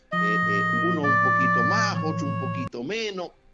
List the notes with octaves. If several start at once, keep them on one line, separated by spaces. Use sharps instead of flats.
F3 D#5
A2
A#3
A2 D5
F3
A2
E3 C#5
A2